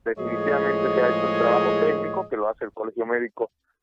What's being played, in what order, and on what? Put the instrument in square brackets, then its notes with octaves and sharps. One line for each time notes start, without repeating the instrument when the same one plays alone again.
[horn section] A2 F3 G#3 G#4 C#5 D#5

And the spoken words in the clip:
Definitivamente se ha hecho un trabajo técnico que lo hace el Colegio Médico